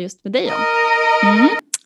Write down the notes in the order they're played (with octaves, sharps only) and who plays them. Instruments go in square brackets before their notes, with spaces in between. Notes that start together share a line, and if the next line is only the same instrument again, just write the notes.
[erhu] A#4 [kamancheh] D#5